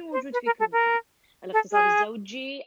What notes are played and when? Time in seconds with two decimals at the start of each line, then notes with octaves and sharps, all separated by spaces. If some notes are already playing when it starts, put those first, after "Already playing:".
0.12 C5
0.33 B4
0.46 A#4
0.60 A4
0.72 A#4
1.53 A4
1.72 G#4